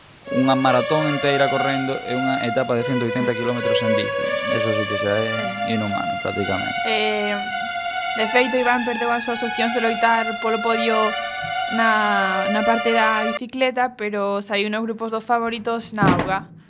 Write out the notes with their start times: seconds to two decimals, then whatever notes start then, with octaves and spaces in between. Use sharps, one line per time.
0.24 C#5
0.60 D5
0.96 F5
1.32 F#5
2.05 F5
2.77 B4
3.12 B4
3.49 C#5
3.85 C#5
4.21 D5
5.29 F5
6.37 F#5
7.46 F5
7.82 F#5
8.18 A5
8.53 G#5
8.90 G#5
9.26 F#5
9.63 F5
10.70 D5
11.07 F#5
11.43 F5
12.14 D5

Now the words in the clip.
unha maratón inteira correndo e unha etapa de 180 km mm. en bici. Eso sí que xa é eh. inhumano, prácticamente. Eh, de feito, Iván perdeu as súas opcións de loitar polo podio na, na parte da bicicleta, pero saiu nos grupos dos favoritos na auga,